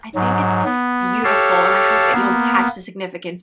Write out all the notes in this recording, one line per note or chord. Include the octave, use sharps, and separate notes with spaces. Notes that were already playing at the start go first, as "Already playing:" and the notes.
G#2 F#3
B3
G4 A4 C#5 F5 A5
A#3 B3